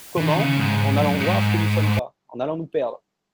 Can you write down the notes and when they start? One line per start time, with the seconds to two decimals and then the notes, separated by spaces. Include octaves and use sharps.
0.17 E3
0.26 D#3
0.36 C#3
0.57 G#2
0.78 G#2
0.93 G#2
1.00 F#2
1.20 G#2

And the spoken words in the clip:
Comment? En allant voir ce que nous ne sommes pas, en allant nous perdre